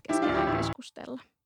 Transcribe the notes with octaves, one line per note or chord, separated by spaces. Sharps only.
F3 E4 G4
D4 F4
D2
E4 G4
A1 E4